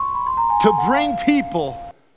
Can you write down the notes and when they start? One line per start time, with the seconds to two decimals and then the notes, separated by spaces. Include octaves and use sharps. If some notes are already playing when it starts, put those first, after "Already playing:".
Already playing: C6 C#6
0.15 B5
0.27 C6
0.37 A#5
0.50 G#5
0.61 G#5
0.78 F#5
0.95 F5